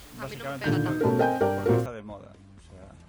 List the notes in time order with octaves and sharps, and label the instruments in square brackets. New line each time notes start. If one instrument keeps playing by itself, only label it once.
[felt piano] A#2 D3 D#3 G6
D#4
B2 A3 C#4 A#4
C4 A#4 D#5 G5 G#5 G6
G2 A#4 D5 G5
A#2 C4 F#4 A#4